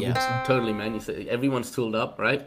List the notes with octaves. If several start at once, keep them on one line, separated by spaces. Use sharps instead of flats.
C4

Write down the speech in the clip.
Yeah, so. totally, man. You say everyone's tooled up, right?